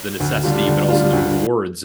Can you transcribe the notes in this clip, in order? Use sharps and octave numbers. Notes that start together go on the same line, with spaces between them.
D2
D3 G3 D4 F4
D2
D3 G3 D4 F4
D2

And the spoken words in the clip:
the necessity, but also the rewards